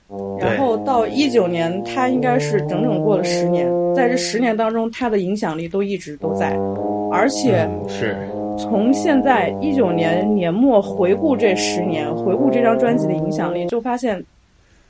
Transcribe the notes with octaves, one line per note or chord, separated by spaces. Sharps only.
G2
G#2
A#2
D3
D#3
F3
G2
G#2
G#2
G2
G#2
G#2
G2
G#2
G2
G#2
A#2
C3
D#3
F3